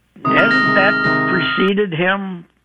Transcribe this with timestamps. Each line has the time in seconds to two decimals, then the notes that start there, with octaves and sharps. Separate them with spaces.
0.25 C3 D#3 G#3 D#6
0.38 F6
0.51 A#6
0.64 C3 D#3 G#3
1.04 C3 D#3 G#3 A#6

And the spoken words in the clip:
hasn't that preceded him,